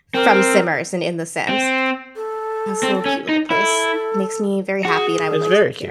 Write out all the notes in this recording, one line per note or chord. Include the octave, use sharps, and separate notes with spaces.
C4 A#4
C4
A4
C4
C#4
D#4
E4 A4 A#4
F#4 G#4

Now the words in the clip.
from Simmers and in The Sims. That's a little cute little place. Makes me very happy, and I would It's like very to cute.